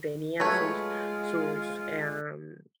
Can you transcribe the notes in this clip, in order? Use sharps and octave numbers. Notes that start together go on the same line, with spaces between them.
F#3 G#3 A3 F4 B4 C#5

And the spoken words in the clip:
tenían sus, sus em,